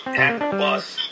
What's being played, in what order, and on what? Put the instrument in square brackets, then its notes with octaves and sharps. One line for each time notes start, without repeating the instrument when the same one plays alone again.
[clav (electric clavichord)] C4
C3
A#3
D4
G3